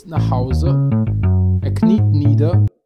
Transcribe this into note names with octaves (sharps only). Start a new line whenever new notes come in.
A1
D#2
C#3
A2
G#1
F#2
G1
A3
G#2
A2
G#2